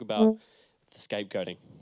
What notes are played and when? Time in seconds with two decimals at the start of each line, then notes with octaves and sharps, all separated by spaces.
0.18 A3